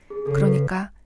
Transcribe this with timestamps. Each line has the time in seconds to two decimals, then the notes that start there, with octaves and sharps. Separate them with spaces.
0.10 G#4
0.26 C#3 A4
0.37 A4
0.47 B4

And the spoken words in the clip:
그러니까